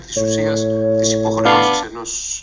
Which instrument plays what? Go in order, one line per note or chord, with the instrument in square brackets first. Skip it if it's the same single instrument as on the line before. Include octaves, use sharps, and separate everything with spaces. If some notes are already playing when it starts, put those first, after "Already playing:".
[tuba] A2 [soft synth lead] C#5
[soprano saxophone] B3 [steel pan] D4 F5 [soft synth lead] D6